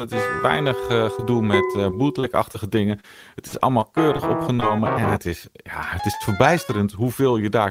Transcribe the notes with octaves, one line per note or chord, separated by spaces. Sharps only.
B3 G4
F#4
F4 G#4 A4 D#5 F#5
D#3 E3
G#4 D#5 F#5
C3 D#3 C#4 F#4 G4 A#4
D#2 G3 G#3 F#4 G5
F#4
G#5
A5
F5
F#5
C#5
C4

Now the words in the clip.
Het is weinig uh, gedoe met bootleg-achtige dingen. Het is allemaal keurig opgenomen en het is, ja, het is verbijsterend hoeveel je daar